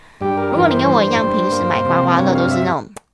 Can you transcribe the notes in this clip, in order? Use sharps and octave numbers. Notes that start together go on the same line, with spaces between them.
G2 G4
A#4
E3 A#4
C5
G2
G2
A#3
C3
G2 C#5
F5
E5